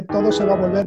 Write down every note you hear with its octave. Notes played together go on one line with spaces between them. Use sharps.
D#2 G4
G#4
E3 B4
E5
G1 D#5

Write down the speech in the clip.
todo se va a volver